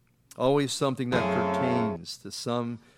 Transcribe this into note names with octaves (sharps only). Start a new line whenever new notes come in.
F#2 C#3 A3 C4 E4 G#4